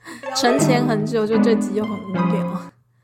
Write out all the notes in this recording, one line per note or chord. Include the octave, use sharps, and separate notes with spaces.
C#5 A5
G4 A4 D#5 E5 A5 D#6
D#3 G3 A3 D#4
G#3 B3 D4 C#5
A2 C6
F3 C#4 C5 B5 D#6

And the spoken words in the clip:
沉潜很久，就这集又很无聊。